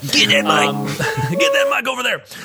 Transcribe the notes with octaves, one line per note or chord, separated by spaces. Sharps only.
G#2
A4
C#5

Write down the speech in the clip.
Get that mic. Um, get that mic over there.